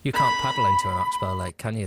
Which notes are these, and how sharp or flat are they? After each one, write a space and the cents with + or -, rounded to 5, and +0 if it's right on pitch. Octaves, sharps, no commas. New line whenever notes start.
B5 -5
B5 +20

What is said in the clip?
you can't paddle into an Oxbow Lake, can you?